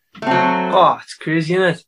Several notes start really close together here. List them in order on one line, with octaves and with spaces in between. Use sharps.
A3 C4 F#3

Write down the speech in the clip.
oh, it's crazy, isn't it?